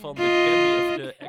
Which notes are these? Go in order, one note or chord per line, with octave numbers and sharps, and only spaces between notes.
F4 D#5